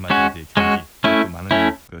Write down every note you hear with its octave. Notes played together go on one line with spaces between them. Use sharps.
G#3 C#4 F#4
G#3 C#4 F#4
A3 C#4 E4
A3 C#4 E4